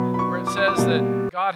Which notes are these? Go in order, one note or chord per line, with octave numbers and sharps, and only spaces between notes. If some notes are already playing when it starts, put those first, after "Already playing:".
Already playing: B2 F#3 B3 B5
B5
C#6
D6
C#6
D6
B2 G3 A#3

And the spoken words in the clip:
where it says that God